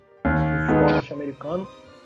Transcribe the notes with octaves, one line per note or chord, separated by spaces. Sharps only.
D#2
D#3 G#3 B3